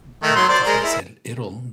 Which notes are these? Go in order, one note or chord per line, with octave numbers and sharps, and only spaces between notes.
D#3 A3
F#3 C6
C5 D5
G#3 A#4
E4